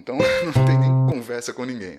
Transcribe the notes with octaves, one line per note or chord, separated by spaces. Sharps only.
C5
C3